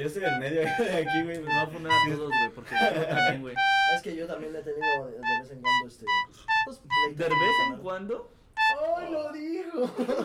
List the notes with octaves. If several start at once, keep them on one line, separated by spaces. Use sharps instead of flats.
F#5
G5
G5
A5
B5
A5
G5
F#5
G5
A5
A5
B5
B5
A5
B5
B5
A5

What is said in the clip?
Yo estoy en medio de aquí, güey. Me voy a poner a todos, güey, porque el chivo también, güey. Es que yo también he tenido de, vez en cuando este. Pues De vez en canal. cuando. ¡Ay, lo dijo!